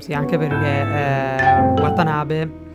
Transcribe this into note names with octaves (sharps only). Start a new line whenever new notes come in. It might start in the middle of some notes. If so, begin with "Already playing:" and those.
B3 C#4 C#5
G#2 E4 A4 G6
C3
F#2 G5 A6
A#2 G3 A3 C4
F#3 A4 F#5 G5